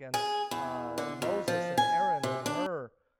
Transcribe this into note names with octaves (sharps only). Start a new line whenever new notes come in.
G#4
E2
D3
F2
F3
G#5
C3
D4